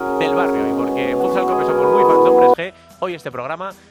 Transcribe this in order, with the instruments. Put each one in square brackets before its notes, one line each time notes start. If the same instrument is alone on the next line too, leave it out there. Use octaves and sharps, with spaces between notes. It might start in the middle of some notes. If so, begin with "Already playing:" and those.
Already playing: [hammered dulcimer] C#4 F#4 G#4 A#4
C#3
F#3
C#3
G#3
B2
C#4
B2
B2 F#4
B2 F#4
G#3 G#4
B2 A#4
B3 B4
E3 F#4
G#4
B3
F#4